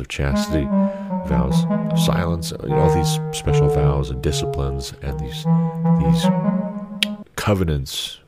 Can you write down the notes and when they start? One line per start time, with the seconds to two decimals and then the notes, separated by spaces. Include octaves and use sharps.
0.31 G#3
0.70 G3
1.10 F#3
1.30 F3
1.50 E3
1.70 G#3
1.89 E3
2.68 D#3
3.47 D3
4.27 C#3
5.05 D#3
5.44 E3
5.84 E3
6.04 E3
6.23 F#3
6.44 G#3
7.02 G#3